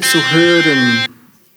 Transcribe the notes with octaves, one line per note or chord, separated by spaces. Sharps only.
C4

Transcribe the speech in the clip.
zu hören,